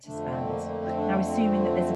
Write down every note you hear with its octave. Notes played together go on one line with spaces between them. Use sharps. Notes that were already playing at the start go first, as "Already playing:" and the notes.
F2 D3 A3 D4
C4
A#3
A#3
C4
D4
C4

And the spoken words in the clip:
to spend. Mm-hmm. Now, assuming that there's a